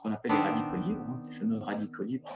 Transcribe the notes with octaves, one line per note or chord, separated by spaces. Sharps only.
D#3 B3 C4 D4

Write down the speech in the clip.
qu'on appelle les radicaux libres, hein, ces fameux radicaux libres